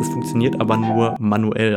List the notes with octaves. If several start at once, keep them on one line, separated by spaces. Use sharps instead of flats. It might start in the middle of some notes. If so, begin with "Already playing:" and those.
Already playing: D#3 G3 B3 E4 A#5
D#3
G3 B3 E4
F3 A5 B5
G5
E5 F#5
A3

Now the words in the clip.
Das funktioniert aber nur manuell.